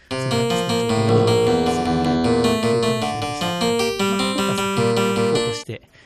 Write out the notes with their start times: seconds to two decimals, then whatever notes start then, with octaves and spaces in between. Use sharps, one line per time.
0.11 C3
0.31 A#3
0.50 F3
0.69 A#3
0.89 A2
1.09 A#1
1.28 A#3
1.47 E2
1.67 D3
1.86 E2
2.05 E2
2.25 A#2
2.44 A3
2.63 A#2
2.83 A3
3.02 D3
3.22 D3
3.41 F3
3.61 A#3
3.79 G4
4.00 G3
4.19 C4
4.38 G3
4.58 G3
4.77 A#2
4.97 G3
5.16 A#2
5.35 D4